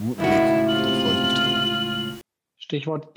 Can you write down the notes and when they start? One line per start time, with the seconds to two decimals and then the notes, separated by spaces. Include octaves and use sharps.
0.20 C#2 A2 D#3 E4 F#4
0.68 C3 F4 F#7